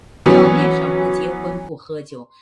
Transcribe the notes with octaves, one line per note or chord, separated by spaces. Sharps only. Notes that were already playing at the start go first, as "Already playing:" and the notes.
E3 F#3 B3 C#4